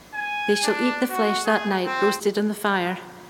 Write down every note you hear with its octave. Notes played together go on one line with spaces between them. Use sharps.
G#5
D4
F#4
G#4
C4